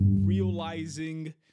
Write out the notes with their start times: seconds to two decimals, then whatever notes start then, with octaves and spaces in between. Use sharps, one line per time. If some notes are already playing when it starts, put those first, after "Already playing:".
Already playing: G2